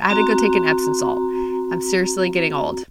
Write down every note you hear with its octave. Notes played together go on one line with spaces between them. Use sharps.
C4 F#4 A#5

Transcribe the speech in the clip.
I had to go take an Epsom salt. I'm seriously getting old.